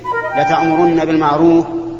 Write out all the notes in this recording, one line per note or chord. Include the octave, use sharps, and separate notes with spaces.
B5
A#4
D#5
G5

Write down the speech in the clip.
لتأمرن بالمعروف